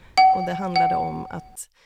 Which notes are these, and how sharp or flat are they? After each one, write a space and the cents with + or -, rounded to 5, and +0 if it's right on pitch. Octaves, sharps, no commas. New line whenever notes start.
F#5 +35
F#5 +25